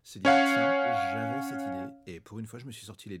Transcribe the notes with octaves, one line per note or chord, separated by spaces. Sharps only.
C#4 C#5 F5 F#5